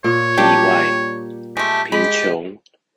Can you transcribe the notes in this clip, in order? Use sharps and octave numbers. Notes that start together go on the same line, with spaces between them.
A#2 C#5
G3 A#3 D4 G4
G#3 A3 G4
G#3 G4 B5